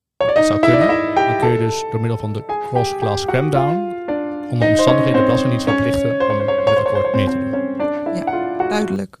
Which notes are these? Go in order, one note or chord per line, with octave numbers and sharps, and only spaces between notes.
C#5
D5
D#4 D#5
E4 E5
D5
D#5
E4 E5
G4 G5
A4 A5
G#4 G#5
G4 G5
G4 G5
F#4 F#5
F4 F5
D4 D5
D#4 D#5
C5
C#4 C#5
C4 C5
C#4 C#5
C5
C#5
C5
C#5
C5
C#5
C5
C#5
C5
C#5
C4 C5
C4 C5
C#4 C#5
D4 D5
E4 E5
F#5
F4 F5
F#4 F#5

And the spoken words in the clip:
Nou, dat zou kunnen. Dan kun je dus door middel van de cross-class cramdown onder omstandigheden de Belastingdienst verplichten om met het akkoord mee te doen. Ja, duidelijk.